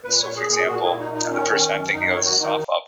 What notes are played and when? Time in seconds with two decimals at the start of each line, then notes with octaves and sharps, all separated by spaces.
0.04 A#2 B4
0.21 A#2 C#5
0.36 G#4
0.46 A#2 G#4
0.68 A#2 F#4
0.84 A#2 E4
0.99 D#4
1.09 A#2
1.14 D#4
1.31 D#3 C#4
1.52 D#3
1.72 F#2
1.93 F#2 D#4
2.09 C#5
2.15 D#3
2.25 F#4
2.36 D#3
2.42 D#4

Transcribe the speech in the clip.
And so, for example, the person I'm thinking of is a softball